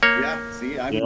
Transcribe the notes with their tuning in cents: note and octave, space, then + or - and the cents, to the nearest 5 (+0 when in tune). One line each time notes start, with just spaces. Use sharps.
A#3 +0 C#5 +0